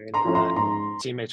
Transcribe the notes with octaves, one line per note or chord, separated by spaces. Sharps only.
A#5 C6
F3 A3 C#4 E4
A#5 C6
G#2 A#5 C6